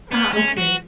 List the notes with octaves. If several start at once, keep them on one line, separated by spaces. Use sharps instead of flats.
B3
C#4
F#4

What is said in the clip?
Ah, okay.